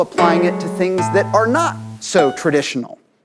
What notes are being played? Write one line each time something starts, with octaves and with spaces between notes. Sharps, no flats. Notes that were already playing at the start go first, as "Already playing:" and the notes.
F#3 G#3 A4
A2
F#5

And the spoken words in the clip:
applying it to things that are not so traditional